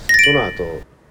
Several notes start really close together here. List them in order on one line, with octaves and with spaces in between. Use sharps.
A#6 A6 D7 F#7